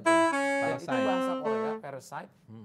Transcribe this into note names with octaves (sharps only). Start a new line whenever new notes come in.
E4
C#4
C4
A3